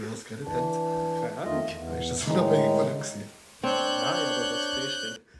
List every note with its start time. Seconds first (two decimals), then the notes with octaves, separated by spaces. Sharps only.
0.43 E3 D4
1.43 F2 D#3 A3 F4 D#5
1.69 E2
2.25 A2 D#3 G#3 D#4
3.64 C4 D4 C#5 F#6 G6